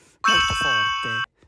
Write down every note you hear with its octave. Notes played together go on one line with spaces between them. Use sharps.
C#6 E6 G6 C#7 E7 F#7